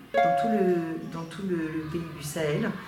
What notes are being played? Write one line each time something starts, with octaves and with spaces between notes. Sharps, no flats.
C#5 F5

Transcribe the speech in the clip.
dans tout, le, dans tout le, pays du Sahel,